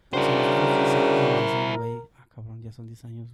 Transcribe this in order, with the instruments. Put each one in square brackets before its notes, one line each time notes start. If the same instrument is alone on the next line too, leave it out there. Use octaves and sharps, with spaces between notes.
[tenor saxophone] C#3 [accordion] D4 F#4 G5 [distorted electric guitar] E4 C5 [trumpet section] A#4